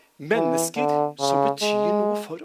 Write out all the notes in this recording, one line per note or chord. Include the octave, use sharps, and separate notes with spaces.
E3
D3
C#3
G#3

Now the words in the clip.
mennesker som betyr noe for